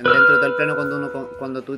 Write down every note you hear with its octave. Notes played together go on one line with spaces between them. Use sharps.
B4 E6 F6